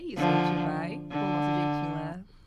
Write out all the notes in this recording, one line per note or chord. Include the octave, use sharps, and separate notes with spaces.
D3 F3
D3